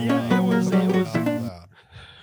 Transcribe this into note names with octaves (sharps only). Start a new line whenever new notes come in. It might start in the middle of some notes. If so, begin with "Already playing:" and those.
Already playing: A#2
C#4 C#5
F#3 B3 B4
A#3 A#4
F#3 G3 G4
G4
F#3 F#4
A#2 E3 E4
D4